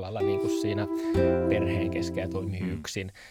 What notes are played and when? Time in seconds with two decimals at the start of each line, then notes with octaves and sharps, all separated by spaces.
0.20 E4 G4
1.14 F2 C4 G4